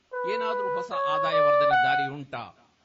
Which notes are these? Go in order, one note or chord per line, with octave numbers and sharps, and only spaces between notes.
B4
C#5
D5
F#5